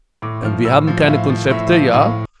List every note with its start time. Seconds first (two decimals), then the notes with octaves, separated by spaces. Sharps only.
0.22 A2 D6
0.44 F3 F6
0.65 A2 E6
0.87 F3
1.03 E5
1.08 A2 F5
1.30 F3
1.51 A2 E5
1.72 F3
1.94 A2 F5